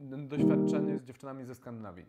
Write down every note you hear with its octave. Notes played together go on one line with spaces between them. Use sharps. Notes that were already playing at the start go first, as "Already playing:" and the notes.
C3 D#3 G3 A#3